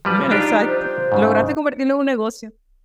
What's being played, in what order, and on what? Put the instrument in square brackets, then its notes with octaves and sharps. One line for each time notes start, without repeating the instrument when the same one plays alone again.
[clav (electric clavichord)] F3 G3 B4
[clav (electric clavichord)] D4 F4 G4 [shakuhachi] D#4
[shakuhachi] C5
[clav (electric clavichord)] G#2 C#3